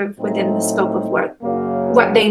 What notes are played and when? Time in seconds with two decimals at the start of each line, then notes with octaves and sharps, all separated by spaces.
0.18 A2 F#3 A3 C4 D#4
1.42 F#2 C#3 F#3 A#3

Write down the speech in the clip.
of within the scope of what what they